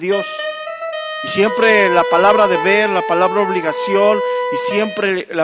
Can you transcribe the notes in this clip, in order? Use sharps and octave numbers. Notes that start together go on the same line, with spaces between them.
D#5
D#5
E5
E5
D#5
B4
A4
B4
D#5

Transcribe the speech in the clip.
Dios. Y siempre la palabra deber, la palabra obligación y siempre